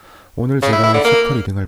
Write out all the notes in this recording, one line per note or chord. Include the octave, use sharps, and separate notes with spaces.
C#3
E4
E4
D3
A#3